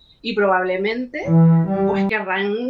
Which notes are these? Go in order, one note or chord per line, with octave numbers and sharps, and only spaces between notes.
E3
G3